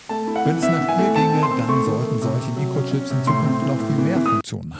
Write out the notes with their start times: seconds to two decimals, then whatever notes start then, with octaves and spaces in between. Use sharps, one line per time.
0.09 A3 A5
0.27 E4
0.36 F#5
0.45 E3
0.63 E3 E5
0.81 E3
0.89 G#5
0.98 A3
1.16 C4 A5
1.33 D#3
1.43 C6
1.51 C4
1.68 A3 C#6
1.86 D#3
2.04 A3
2.22 C3
2.40 C3
2.56 F#3
2.75 C#4
2.91 C#4
3.10 C3
3.27 A2 C6
3.45 C4
3.62 E3
3.80 A2
3.98 E3
4.16 E3
4.26 D#6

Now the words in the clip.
Wenn es nach ihr ginge, dann sollten solche Mikrochips in Zukunft noch viel mehr Funktionen